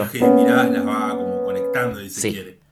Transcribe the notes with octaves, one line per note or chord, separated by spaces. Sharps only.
A#3 B3 C#4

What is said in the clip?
El eje de miradas las va como conectando, si se Sí, quiere.